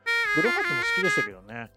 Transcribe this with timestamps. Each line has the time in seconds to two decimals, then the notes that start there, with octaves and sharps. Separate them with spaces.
0.07 A#4
0.26 G#4
0.45 F4
0.59 G#4
0.64 F4
0.83 A#4
1.03 G#4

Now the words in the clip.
ブルーハーツも好きでしたけどね。